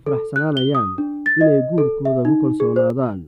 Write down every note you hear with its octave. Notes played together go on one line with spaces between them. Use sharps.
A4
F#6
G7
D#6
D4
A6
D#5
A4
E5
D#4
G#4
C5